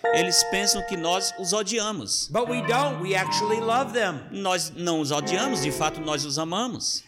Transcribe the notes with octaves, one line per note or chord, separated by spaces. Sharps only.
A#4 F5 A5 F6 A6 A#6
D#3 D4 E4 E5
C6 A6 D7
A2 D3 G3 A#5 C6
G#5
G#3 C4 F#4 A4
E4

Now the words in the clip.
eles pensam que nós os odiamos. But we don't. We actually love them. Nós não os odiamos, de fato nós os amamos.